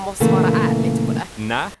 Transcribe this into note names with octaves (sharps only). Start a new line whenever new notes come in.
A#2 C#3 E3 A3 A#3